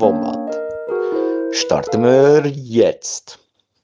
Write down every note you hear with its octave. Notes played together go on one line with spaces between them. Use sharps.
A#3 C#4 D4 C#5 G5
A#4 D#5
F#4 G#4 A#4 B4
E4 A#4 C5
B4
A4 F5